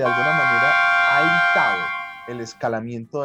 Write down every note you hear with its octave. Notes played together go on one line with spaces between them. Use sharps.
F5 G5 C6 C#6